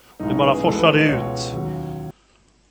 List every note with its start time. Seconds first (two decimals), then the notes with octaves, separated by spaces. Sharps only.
0.20 B1 A2 G#3 D#4
0.31 C#4
0.42 B3
0.53 G#4
0.64 A1 A2 G#3 A4
0.75 B4
0.86 C#5
0.97 D#5
1.08 C#2 B2 G#3 C#5
1.52 D#2 C#3 F#3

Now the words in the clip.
Det bara forsade ut.